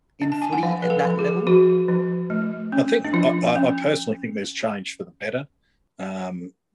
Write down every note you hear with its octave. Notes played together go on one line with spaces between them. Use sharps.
D4
A5
G#5
F#5
F3 F5
B4
A4
F3
G#4
F3 F#4
F3
A3
C#4
D4
F3 F4
C#4